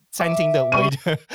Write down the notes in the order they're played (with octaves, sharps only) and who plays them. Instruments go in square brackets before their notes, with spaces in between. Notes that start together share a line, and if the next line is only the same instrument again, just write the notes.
[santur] E5 D6
[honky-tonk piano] G3 C#6 D#7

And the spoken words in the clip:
餐厅的 waiter，